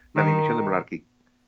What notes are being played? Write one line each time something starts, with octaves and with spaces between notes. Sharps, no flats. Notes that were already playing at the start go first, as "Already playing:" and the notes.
D#3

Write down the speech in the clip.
la dimisión de Molarky.